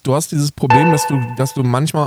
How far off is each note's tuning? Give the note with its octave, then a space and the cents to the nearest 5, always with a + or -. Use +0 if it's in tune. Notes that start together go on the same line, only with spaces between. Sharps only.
B4 +0 A5 +0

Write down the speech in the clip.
du hast dieses Problem, dass du, dass du manchmal